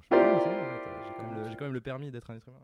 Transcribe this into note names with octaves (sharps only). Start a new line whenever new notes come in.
E4 F4 G4 A#4 C5 D5